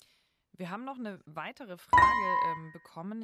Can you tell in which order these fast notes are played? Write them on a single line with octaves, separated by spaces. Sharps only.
B5 A#6 C6